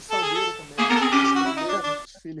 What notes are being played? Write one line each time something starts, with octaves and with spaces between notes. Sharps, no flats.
A4
G#4
A4
A#3 G#4
B3 A#4
A4
C4 G#4
C#4 G4
G4
F#4
E4
D#4
D4
D4